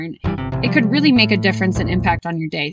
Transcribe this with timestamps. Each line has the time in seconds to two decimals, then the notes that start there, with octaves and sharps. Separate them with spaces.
0.24 F1 G2 E3 G3
0.38 G1 C3
0.52 A1 C3
0.64 C3 F3 G3
1.16 A2
1.75 A#1 E2 A#2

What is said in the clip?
And it could really make a difference and impact on your day.